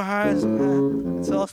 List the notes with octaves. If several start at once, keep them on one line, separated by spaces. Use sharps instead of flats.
D2
A2
C#3
A1
F2
D2